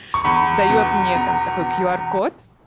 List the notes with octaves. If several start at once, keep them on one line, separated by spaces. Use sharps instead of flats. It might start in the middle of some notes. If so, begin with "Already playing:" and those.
C#6
E2 B5
B2
B2 A#5
B2